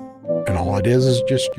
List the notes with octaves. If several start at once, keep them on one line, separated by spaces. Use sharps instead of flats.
E3 B3 D5
C3 G3 C4 C5
C3 F#3 C4 C5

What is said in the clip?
And all it is is just